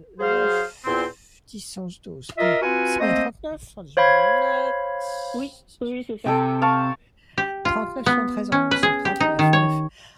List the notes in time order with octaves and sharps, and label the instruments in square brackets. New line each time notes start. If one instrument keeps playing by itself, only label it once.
[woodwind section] F#3 G#4 C5 F5
E2 A#2 C4 C6
F4 A#4 D#5 E5
C4 F4 F#4 B4 G#5
A3 A#3 C4 C5 D#5
[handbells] C5 C#5 F5 B5 G#6
[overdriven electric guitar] C3 [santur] A4 G5
[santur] F5 A5 C#6
[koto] G4
F4
B3
C#4
B4
G#4
G4
D#4
D#3
C#5